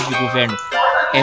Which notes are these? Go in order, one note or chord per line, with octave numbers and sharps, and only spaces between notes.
C5 D#5 G5 C#6
B4 E6
C5 D5 F5 A5